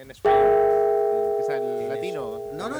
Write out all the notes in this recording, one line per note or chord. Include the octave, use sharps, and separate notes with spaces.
G#4 A#4 E5 G5